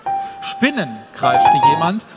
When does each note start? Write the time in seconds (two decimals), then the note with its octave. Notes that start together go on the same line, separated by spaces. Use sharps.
0.06 G5
1.23 F5
1.34 G5
1.45 G#5
1.63 A#5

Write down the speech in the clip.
Spinnen, kreischte jemand,